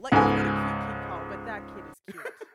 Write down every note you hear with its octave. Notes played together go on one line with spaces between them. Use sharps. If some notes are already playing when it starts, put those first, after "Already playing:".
C#2 G#2 B3 A4 G#5